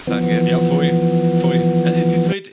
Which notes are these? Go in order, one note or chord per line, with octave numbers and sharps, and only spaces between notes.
E3 F3 B3